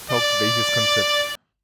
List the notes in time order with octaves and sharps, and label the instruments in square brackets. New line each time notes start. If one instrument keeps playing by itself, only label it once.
[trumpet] D5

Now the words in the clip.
Taugt welches Konzept?